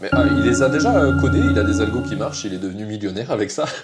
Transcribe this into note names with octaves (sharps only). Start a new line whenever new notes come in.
F2 D3 C#4 F6